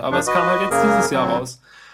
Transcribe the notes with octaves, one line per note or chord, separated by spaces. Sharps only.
F#2 F3 D4
F#4 B4 D#5
F#2 C#3 A#3 G#4 A#4
D3 F#3 C4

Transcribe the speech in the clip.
Aber es kam halt jetzt dieses Jahr raus.